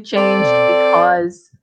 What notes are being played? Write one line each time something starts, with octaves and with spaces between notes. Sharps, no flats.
C4 A4 D5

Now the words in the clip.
changed because